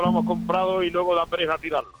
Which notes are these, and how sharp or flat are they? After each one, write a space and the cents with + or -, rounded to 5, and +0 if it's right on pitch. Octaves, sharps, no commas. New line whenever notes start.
F3 +0 A3 +20